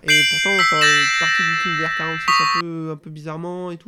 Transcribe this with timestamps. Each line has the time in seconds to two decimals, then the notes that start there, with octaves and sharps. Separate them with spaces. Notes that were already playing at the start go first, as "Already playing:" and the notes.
0.08 G6 C7 D7 F#7
0.59 E6 B6
0.81 G6 A6 A#6 E7
2.28 C#6 D#6 B6